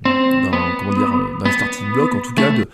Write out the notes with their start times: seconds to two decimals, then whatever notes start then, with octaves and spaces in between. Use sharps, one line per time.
0.05 C4
0.53 B3
1.45 B3
2.38 A3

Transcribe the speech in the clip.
dans comment dire dans les starting blocks en tout cas